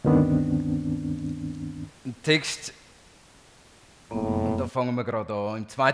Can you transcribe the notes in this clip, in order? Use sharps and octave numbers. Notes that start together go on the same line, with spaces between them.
D2 G2 D#3 B3 C4 D4
F1 F#2 A2 G#3 A#3 B3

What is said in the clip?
Ein Text, und da fangen wir gerade an, im 2.